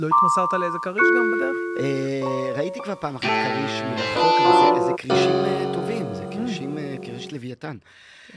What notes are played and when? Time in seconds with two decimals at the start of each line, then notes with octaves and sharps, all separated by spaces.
0.11 A#5 C6 D6
0.98 F4 A4 C#6 F#6 C#7
2.21 C#5 A#5
2.79 D6
3.24 A2 G4 A4
3.97 G#2 C5
4.15 D4 F4 B4 D#5 A5
4.45 F3 F#3 E4
5.10 C#2 F#2